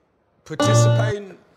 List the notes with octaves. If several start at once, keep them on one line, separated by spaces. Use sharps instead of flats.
A#2 D4